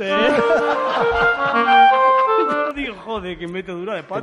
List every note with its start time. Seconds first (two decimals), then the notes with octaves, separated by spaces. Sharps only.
0.09 D4
0.37 A#4
0.60 D4
0.75 C5
0.99 A#4
1.13 F5
1.38 C#4
1.53 A#3
1.66 G5
1.91 C5
2.27 A4
2.48 D4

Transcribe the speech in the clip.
Eh. Yo digo, joder, que mete dura de Te pata.